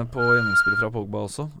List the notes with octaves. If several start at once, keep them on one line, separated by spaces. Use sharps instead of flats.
F6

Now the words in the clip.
eh, på gjennomspillet fra Pogba også.